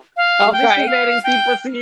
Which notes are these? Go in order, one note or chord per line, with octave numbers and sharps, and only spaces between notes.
F5
G5
F5
G5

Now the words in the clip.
Se Ok. vocês tiverem tipo assim.